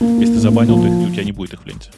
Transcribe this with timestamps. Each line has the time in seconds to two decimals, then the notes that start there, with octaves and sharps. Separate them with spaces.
0.01 A#3
0.18 A#3
0.35 A2
0.52 A#3
0.69 F3